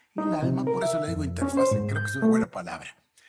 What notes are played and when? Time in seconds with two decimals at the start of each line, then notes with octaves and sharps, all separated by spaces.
0.18 D#4
0.43 C3
0.67 A#4
0.82 E5
1.08 F2
1.42 C#4
1.57 C5
1.71 G#2
1.96 G6
2.22 A3